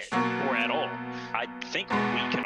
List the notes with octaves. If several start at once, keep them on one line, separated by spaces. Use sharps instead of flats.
B2 F#3 A#3
E2 B2 G#3 B3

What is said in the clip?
true or at all. I think we can